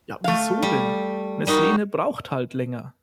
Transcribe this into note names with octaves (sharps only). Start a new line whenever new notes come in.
A3 F5
G3
G3 D#4 F#4 A#4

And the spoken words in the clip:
Ja, wieso denn? Eine Sehne braucht halt länger.